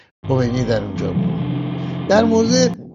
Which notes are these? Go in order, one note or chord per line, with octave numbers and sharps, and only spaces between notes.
G#1
F#1 F2
C3 E3 F#3 A3
F2 C3 D#3 D4
F#2 C#4 D4
A#2 F3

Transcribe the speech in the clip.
خمینی در اونجا بود. در مورد